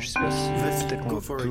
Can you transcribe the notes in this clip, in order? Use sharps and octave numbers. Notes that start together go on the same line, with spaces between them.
D#2 D3 G3 C4 G6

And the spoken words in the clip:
je sais pas si euh, Vas-y, peut-être qu'on peut it.